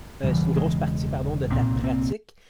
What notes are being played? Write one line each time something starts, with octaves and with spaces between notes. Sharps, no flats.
E1 E2 C#3 G3
G#3
C2 A#2 C4
C4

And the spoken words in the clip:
euh, c'est une grosse partie, pardon, de ta pratique.